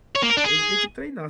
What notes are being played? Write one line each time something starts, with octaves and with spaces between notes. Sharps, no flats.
C#5
A#3
A#4
D4
G#4